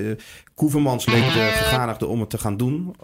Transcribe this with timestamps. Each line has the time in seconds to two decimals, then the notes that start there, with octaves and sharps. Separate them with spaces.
1.08 A3
1.15 A#2
1.22 C3
1.28 E3
1.35 A3